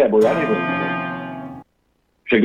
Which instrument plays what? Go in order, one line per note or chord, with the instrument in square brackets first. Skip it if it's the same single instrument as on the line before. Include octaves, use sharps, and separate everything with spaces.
[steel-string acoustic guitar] D#2 C3 E3 [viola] F3
[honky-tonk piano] C#4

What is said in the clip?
alebo ja neviem čo. Však